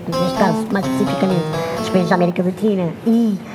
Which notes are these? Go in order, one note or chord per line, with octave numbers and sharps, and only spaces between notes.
C4
A3
C3
C#3
D#3
E3
A3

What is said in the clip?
neste caso, mais especificamente, dos países da América Latina, e